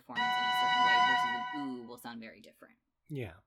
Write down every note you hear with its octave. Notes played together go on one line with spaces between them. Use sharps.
F#5 B5